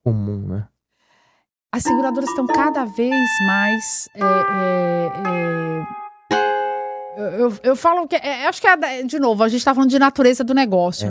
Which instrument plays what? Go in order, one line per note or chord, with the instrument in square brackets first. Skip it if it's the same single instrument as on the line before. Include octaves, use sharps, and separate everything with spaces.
[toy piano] D4 E4 B5
F4 B5 D6
D#4 E4 A4 D#5
[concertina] A5
[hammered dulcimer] G4
G#4
[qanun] G#4 C5 F#5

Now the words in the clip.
Comum, né? As seguradoras estão cada vez mais. É, é, é... Eu, eu, falo que. É, acho que, é, de novo, a gente está falando de natureza do negócio, é.